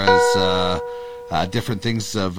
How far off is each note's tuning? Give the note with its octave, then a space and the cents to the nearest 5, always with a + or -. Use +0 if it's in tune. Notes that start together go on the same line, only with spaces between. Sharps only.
B4 -40 F#5 -5